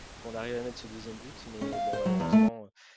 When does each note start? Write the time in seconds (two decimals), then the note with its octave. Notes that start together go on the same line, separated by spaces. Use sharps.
1.61 C#4
1.72 F5
1.93 C5
2.05 F#3
2.20 E2
2.32 A3